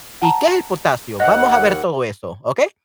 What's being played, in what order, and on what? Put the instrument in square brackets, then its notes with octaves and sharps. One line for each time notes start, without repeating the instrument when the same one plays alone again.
[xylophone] F#5 A5 A#5
[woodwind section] D#2 F#5 [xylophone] D#5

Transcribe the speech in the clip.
¿Y qué es el potasio? Vamos a ver todo eso, ¿ok?